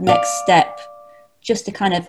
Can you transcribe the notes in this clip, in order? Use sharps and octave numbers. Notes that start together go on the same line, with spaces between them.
D5 F5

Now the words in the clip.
next step, just to kind of